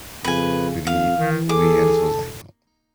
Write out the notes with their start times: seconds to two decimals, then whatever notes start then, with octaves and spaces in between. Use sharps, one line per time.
0.24 F2 C#3 B4 G#5
0.87 F2 F5
1.17 D#3 E3
1.49 G#4 A4 D6